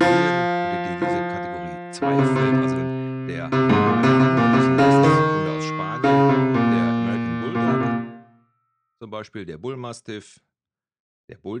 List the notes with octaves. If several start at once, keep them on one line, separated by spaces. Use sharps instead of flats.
F3
F3
C#3
C3
C3
C3
C3
G#2
A#2
C3
C3
A#2
C3
C#3
D#3
C#3
C3
A#2
A#2
C3
A#2